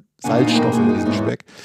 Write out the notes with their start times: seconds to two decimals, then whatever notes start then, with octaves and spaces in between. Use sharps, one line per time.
0.24 E2 A#2 C#3 D4 F#5 G#5
0.38 D#4 F4 C5
0.54 B2 F3 A#3 G5
0.72 F#4 G#4
0.89 D#4
1.05 E2 G#2 G#3 B3 C#5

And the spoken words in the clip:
Salzstoffe in diesem Speck.